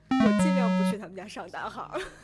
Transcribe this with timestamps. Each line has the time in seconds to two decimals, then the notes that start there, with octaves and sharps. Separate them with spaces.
0.11 C4
0.20 A3
0.26 G#3
0.39 F#3